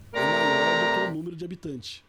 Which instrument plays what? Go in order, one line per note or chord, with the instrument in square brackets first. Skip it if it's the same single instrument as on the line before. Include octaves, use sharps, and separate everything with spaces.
[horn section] C3 A3 A#4 D5 A#5